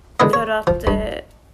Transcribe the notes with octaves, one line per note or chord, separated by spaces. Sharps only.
D3 G#3 B3 E4 D#5
C#5
F3
G2